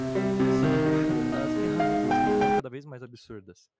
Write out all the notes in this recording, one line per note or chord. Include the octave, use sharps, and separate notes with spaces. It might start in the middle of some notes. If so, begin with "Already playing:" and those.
Already playing: C3 E5
G3
C3
D#3
D#4
B2
D#4
G#3
D#4 F5
B2
G5
G#3
G5